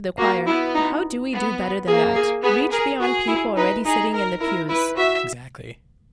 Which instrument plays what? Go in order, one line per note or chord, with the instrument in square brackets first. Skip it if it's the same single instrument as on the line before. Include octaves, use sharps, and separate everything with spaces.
[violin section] A#3 [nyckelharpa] F#4
[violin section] B3 [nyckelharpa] E4
[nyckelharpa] D#4
[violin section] B3
[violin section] A#3 [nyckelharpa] G#4
[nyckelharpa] G#4
[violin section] B3 [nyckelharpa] G#4
[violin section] G#4 [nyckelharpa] A#4
[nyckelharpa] F#4 [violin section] G#4
[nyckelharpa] E4
[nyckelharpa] D#4 [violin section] B4
[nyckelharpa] D#4 [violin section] G#4
[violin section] A#4
[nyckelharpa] E4 [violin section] A#4
[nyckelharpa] E4 [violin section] B4
[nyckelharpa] F#4 [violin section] E5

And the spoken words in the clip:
the Choir. How do we do better than that? Reach beyond people already sitting in the pews. Exactly.